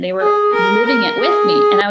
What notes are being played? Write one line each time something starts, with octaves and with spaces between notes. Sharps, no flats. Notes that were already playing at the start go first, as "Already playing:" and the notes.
G#4
A#4
A#4
G#4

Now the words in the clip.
They were living it with me and I